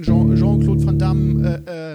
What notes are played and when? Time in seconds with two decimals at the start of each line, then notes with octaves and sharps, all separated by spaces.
0.08 D2 A2